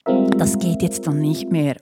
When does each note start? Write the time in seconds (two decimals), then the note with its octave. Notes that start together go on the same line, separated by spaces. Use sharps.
0.06 G3 G#3 C4 F4 A#4 E5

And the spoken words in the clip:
das geht jetzt dann nicht mehr.